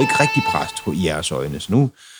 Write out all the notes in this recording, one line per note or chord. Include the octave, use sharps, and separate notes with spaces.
A4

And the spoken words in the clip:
ikke rigtig præst på jeres øjne, så nu